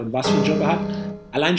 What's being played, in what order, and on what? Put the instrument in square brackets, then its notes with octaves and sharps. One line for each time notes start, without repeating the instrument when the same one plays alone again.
[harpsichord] G2 C3 E3 G#3